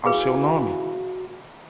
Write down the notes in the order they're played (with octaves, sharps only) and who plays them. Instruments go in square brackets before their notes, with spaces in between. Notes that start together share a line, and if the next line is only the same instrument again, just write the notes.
[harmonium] E3 [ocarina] F#4 [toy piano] G#4 B4 [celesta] F5